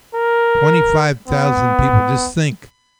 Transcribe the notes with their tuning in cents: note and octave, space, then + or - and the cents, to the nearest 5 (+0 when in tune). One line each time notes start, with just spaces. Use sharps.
A#4 +5
B3 +25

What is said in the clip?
25,000 people. Just think